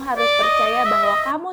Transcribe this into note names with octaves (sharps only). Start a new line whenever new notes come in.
D5
D#5
D#5
E5
D#5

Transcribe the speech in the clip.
harus percaya bahwa kamu